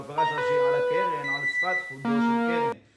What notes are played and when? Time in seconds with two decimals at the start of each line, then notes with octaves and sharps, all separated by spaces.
0.18 A#5
0.38 B4
1.24 B6
2.05 A#3